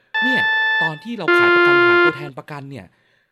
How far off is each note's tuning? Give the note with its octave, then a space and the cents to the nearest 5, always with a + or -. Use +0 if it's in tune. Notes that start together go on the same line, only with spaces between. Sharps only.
A5 -5
F4 +0